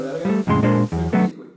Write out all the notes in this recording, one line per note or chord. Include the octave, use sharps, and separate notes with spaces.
G3 A3
F2 A2 C#3 G#3 C6
A#2 G#3 A#3 D4 C5
E2
F#3 A3 B3